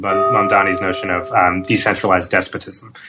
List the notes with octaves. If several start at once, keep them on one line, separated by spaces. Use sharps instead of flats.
G4 E5 D#6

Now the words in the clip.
Mamdani's notion of um, decentralized despotism,